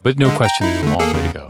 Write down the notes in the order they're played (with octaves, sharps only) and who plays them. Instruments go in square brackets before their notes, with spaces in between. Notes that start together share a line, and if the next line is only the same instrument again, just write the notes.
[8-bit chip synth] D3 G#3
G5 A#5
D#4 E4
D3 A3
A#3 G#4 A4
E2 C#3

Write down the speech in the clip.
But no question, there's a long way to go.